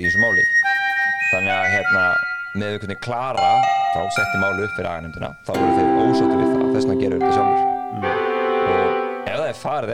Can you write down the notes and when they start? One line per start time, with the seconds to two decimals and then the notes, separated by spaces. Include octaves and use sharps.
0.04 A#6
0.64 G5
0.95 A#6
1.20 D#7
1.48 F#5
1.63 B6
1.85 F6
3.37 G5
3.63 F5
4.16 F6 D7
5.54 C3 C4 E4 F4
7.21 G4 F#5 G5
8.03 B3 C4 F#4 G4 A4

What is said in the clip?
í þessu máli. Þannig að hérna, með hvernig Klara þá setti málu upp fyrir aganemdina þá eru þeir ósáttu við það, þess vegna gerur þetta sjálfur Mm. og ef það er farið